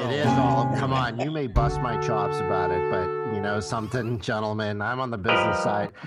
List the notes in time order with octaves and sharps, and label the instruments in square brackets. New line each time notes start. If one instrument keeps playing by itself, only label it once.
[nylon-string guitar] D#2 C3 C#4 C#5 G#5
[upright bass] D3 [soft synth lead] F#4 [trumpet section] A4
[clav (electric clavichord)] F3 G3 G4 A#4 B4 D#5